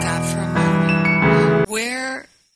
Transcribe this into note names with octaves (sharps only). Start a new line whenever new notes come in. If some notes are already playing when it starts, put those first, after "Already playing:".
Already playing: E2 B2 D7
G2 E3
E7
C#7
D2 C#3 E3